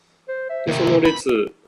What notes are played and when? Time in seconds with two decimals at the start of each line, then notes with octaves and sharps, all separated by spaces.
0.29 C5
0.50 E5
0.68 D#2 C3 A#4
1.05 D#4 B5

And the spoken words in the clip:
で、その列、